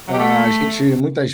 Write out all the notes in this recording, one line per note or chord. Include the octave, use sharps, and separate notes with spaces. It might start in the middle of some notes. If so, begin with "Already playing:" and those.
F#3
G4
A3